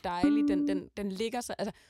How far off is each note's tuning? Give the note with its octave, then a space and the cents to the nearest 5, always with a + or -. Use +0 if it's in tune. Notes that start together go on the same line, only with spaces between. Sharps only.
D4 -20